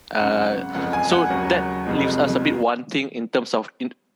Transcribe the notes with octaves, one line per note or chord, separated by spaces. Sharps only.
G#1 F#2 C#3 F#5
F#1 F2 C#3 F3 F#5
G#5
F#5
D#2 C#3 F#3 A#3
F1 F2 C3 F3 G#3
D#3